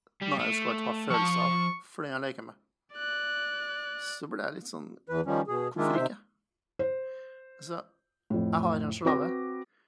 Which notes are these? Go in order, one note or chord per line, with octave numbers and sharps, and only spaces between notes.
G3
A3
F3 A5 C#6
D5 F#6
E2 E3 B4
D#3 F3 G3 C#4
B2 G#4
D#3 G#3 A#3 D4 E4 F4
C3 D#3 C5 E5
C5
F2 A2
C4 F#4 B4 D6 A#6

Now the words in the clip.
'nei, jeg skal ikke ha følelser for den jeg leker med', så blir jeg litt sånn Hvorfor ikke? Altså, jeg har en slave.